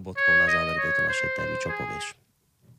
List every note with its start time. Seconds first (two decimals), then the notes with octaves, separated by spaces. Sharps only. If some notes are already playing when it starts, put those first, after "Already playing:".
0.17 C#5
0.47 D#5
0.77 C#5
1.08 C5
1.38 C5
1.69 G#4